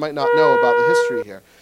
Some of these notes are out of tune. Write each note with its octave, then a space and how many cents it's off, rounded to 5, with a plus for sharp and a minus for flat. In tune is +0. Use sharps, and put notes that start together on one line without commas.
A#4 +45